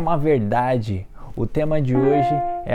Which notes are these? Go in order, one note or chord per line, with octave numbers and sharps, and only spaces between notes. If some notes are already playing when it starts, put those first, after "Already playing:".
C#4
G4
F4